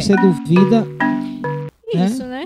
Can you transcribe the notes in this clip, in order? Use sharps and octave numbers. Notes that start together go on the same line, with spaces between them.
A#3 C#4
D3 F#4
G3 B3 D4
D3